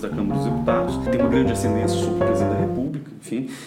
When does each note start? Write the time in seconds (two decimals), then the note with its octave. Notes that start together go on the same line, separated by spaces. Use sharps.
0.11 D#2
0.30 C#3
0.50 D#2
0.68 F3 C#5
0.88 C2
1.06 A#2 C5
1.19 C#4
1.26 C2
1.32 A#4
1.45 G2
1.64 G2
1.83 F3
2.02 F3
2.20 G2 C#5
2.40 G2
2.59 F3